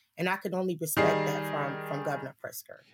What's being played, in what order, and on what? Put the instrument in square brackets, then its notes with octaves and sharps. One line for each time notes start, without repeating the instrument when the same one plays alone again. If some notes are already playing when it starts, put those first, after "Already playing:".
[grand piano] D#3 G3 G#4 D#5 C7